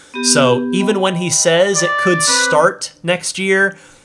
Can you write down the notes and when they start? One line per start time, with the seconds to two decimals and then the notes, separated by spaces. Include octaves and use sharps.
0.14 B3 G4
0.79 D#5 G5 B5
1.76 D5
2.28 C4 B4 C5 D6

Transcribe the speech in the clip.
So even when he says it could start next year,